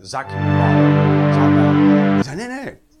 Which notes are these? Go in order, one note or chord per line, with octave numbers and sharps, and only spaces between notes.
G2 D3 A5
B5